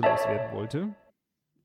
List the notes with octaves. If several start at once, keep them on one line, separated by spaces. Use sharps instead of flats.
C#5 D5 E5 A5